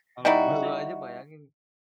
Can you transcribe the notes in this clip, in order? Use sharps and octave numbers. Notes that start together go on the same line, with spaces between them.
G3 D#4 E4 F#4